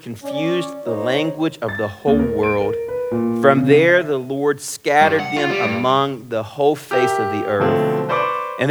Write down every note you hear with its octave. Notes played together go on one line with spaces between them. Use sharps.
C#4 D5
A#3 D#4 C5 C#5
A6
D#2
A#4
D7
A#4
B4
A#2
C#3
D#7
E5
G2
F#5
F4
G3
G2
G4 A#4 E5
B2 D3 F3 F#3 A3 C4
B4 C5 D5 B5 C#6 D6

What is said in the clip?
confused the language of the whole world. From there, the Lord scattered them among the whole face of the earth. And